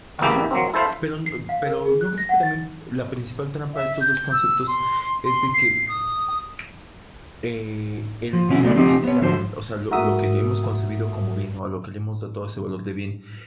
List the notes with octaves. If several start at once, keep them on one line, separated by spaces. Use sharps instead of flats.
A1 E2 A#3 E4 G4
F#3 A#3 C4
E4 A4 C5 E5 F5
C7
F5
A#4
G#4
F#6
A#6
F#5
A6
E5
G6
E6
C6
C6
C7
D#6
F3
B2 D3 C#4 E4
F#3 A3 B3 D5
F3 C4 D#4 G4
B3 C#5
D3 F3 F#3 C5
G#2 F#4 A#4 E5 D#6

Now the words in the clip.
Ajá, pero, pero ¿no crees que también la principal trampa de estos dos conceptos es de que eh, el bien tiene la ventaja, o sea, lo, lo, que hemos concebido como bien o a lo que le hemos dado ese valor de bien,